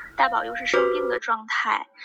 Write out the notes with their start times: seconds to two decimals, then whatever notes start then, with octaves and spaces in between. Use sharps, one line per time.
0.19 F5
0.74 F#4 G4 B4 C5 D6 F6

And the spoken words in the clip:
大宝又是生病的状态，